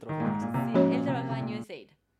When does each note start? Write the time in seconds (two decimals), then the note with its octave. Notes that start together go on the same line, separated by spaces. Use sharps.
0.09 D#3
0.20 A#2
0.25 G#2
0.42 A#2
0.54 C3
0.57 A#2
0.74 G#2 F3 A#3 C#4 F#4 C#5
0.91 A#2
1.08 C3
1.30 C3
1.40 A#2